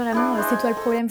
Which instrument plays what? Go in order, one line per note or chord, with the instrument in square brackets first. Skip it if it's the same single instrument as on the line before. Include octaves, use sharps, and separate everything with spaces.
[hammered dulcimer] D4 E4 G#4
C5 D#5 G#5
A4